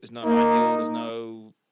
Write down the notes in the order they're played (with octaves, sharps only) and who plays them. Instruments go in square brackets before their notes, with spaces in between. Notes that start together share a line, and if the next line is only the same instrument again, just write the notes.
[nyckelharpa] A#3 [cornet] D#4